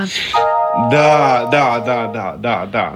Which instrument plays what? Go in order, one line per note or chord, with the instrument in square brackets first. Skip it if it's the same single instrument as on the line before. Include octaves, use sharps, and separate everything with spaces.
[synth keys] A#4 D#5 F5 G#5 A#5 D#6